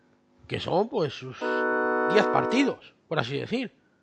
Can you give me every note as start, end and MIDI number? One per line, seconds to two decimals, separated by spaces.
1.42 2.72 59
1.42 2.72 63
1.42 2.72 66
1.42 2.72 69
1.42 2.72 78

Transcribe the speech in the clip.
que son pues sus 10 partidos, por así decir.